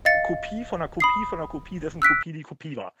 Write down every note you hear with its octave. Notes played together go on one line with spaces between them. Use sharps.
D#5 F5 A6 C#7
B5 D#6 C7
E6 F#6 B6 D7